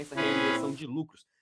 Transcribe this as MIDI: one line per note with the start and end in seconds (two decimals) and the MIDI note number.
0.17 0.70 46
0.17 0.70 60
0.17 0.56 61
0.17 0.70 64
0.17 0.56 68
0.17 0.56 71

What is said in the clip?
essa realização de lucros.